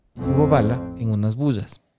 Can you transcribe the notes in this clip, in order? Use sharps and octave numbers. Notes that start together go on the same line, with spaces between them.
A1 F2 C4